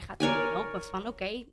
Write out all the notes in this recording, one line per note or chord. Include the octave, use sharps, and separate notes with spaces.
A#4 C#5 D5 G#5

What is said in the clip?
gaat dan helpen van oké,